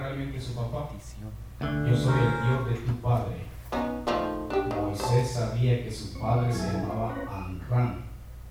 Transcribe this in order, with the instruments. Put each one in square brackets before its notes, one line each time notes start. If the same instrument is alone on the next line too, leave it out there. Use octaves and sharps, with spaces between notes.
[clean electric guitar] D2 D3
[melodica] C#4 A#4 C5
[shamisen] B3 C#4 D#4
D#3 F3 A3
D4 G4
D#3
C5 A5
[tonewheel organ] D2 C4 C#6
F5 C#6
G2 B2 F#3 E4 A4 G#5
F4 C5
C4 C#4 B4 C#5 F#5 A#5
D#6